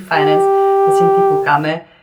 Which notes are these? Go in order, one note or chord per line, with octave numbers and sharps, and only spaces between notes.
G4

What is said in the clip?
Finance, das sind die Programme,